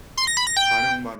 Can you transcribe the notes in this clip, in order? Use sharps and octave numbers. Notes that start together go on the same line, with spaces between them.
C6
A#6
B5
A#6
G5